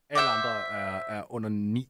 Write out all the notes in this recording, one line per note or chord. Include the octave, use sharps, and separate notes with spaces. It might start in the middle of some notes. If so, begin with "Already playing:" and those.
C5 E5 F#5 D6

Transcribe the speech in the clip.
Alle andre er, er under